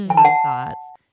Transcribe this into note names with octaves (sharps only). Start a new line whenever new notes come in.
G#5
A5
F#5